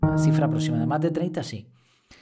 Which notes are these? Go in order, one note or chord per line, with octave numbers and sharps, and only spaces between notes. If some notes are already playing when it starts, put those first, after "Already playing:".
D#3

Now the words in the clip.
Cifra aproximada, más de 30 sí.